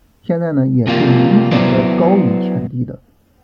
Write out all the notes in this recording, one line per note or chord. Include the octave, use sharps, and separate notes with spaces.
C3 F3 G3 A#3 F4
F#3 B3 E4 C5 D5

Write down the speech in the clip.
现在呢也是明显的高于前低的，